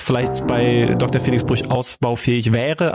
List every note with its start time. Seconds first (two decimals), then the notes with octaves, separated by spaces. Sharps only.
0.21 C2 G3
0.41 C3 D#3
0.62 D3 F3
0.82 G3 B3
1.03 F1
1.23 D#2 D#3 B3
1.44 G#1 C3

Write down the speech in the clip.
vielleicht bei Dr. Felix Brüch ausbaufähig wäre.